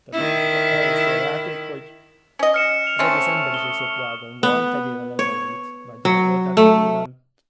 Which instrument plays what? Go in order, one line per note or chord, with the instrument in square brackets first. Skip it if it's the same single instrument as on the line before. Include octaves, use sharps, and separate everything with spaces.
[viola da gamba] D#3 E4
[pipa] C#4 D#5
[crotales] F6 C#7 E7
F7
[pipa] A3 C4 C#4 [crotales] C#6
[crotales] D#6 G7
[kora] B3
C#5
F#3
A3